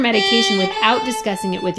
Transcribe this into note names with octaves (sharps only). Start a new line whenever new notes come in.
G4
A4
A5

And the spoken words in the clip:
medication without discussing it with